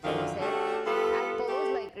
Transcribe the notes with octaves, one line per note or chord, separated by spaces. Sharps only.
F#2 D3 D#3 F3 F5
A3 C#4 D4 F#4 G4
G3 B3 F4 A4
A3 G4